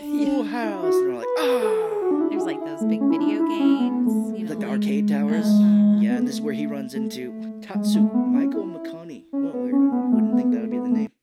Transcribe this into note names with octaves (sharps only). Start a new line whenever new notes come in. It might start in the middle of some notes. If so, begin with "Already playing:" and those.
Already playing: D4
E4
F#4
B4
B4
A4
G#4
F#4
D4
E4
F#4
G#4
E4
A3
C#4
E4
D4
E4
C#4
B3
A3
A3
G#3
A3
G#3
B3
A3
A3
G#3
A3
B3
C#4
E4
C#4
B3
C#4
B3
A3
B3
A3
B3
A3